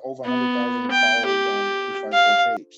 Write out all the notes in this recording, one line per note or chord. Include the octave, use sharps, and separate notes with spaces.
B3
G5
G4
F5